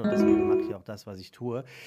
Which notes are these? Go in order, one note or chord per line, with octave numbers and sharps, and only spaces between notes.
G#3
F#4
E4
F#4